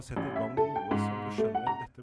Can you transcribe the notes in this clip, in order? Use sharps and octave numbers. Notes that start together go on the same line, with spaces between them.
A1
E5
A4
G5
G#2
A3
F#5
A#5